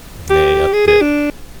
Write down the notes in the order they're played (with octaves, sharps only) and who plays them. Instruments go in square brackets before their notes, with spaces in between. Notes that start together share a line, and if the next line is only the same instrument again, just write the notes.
[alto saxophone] G4
G#4
G#4
D4